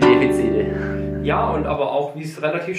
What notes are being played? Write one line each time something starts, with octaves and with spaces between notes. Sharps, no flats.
D2 G3 D4 F#4 B5 C6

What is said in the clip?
Defizite. Ja, und aber auch, wie es relativ